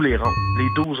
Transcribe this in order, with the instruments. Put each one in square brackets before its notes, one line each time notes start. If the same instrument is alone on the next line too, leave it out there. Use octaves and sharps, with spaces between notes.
[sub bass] C2
[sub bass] F#2 [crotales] C#6
[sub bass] G2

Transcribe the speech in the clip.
les rounds. Les 12